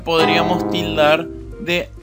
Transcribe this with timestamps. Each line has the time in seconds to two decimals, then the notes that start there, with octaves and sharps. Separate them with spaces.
0.19 G#2 C3 G#3 B3 E4 G4 F#5 B5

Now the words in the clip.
podríamos tildar de